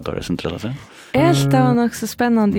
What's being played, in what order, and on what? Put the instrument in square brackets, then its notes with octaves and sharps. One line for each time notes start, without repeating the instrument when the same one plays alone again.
[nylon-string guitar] C#3